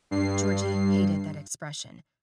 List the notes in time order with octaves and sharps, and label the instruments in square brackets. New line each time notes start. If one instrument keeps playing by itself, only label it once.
[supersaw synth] G2 C7